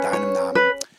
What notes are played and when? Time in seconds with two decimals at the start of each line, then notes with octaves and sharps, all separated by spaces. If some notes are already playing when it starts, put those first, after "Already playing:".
Already playing: C#4 G#4 B4
0.13 C#5
0.55 B4